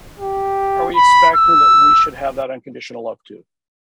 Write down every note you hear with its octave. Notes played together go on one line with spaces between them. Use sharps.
G4
B5
E6